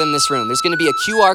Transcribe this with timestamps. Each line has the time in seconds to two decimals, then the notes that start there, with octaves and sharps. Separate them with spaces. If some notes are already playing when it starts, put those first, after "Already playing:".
Already playing: E6
0.72 F#6
0.88 E6
1.00 F#6
1.12 G#6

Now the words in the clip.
in this room. There's gonna be a QR